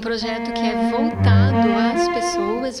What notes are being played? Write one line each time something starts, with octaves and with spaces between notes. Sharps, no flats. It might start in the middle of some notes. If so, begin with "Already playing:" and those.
A#3
G2
A#3
F4